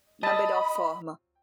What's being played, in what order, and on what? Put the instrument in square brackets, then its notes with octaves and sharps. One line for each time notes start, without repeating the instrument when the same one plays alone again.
[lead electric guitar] D#5 [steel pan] A5 [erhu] B5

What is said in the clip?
na melhor forma.